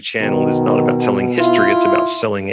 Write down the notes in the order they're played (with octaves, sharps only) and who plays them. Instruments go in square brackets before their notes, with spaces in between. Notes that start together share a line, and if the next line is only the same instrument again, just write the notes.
[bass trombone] B2 [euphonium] D#3
[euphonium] E4 [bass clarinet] F4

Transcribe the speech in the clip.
Channel is not about telling history; it's about selling